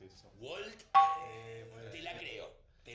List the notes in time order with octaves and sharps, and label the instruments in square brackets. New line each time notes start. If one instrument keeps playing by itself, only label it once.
[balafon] G5 C#6